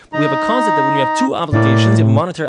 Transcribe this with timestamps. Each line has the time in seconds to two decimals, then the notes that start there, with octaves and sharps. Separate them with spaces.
0.13 D#4 A#5
1.53 A2 A#3 D5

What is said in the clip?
But we have a concept that when you have two obligations, you have a monetary